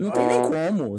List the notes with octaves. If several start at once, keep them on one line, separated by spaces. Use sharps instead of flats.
B2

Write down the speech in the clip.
não vai. tem nem como.